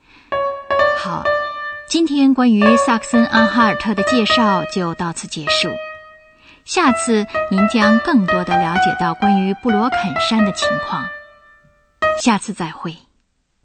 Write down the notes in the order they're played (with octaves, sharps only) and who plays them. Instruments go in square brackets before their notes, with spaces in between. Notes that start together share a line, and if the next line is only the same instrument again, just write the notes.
[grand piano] C#5
C#5
D5
D5
D5
C#5
D5
D5
D5
D5
D#5
D#5
D#5
E5
D#5
E5
D5
D#5
G5
F#5
G5
F#5
F5
E5
D#5
D5
D#5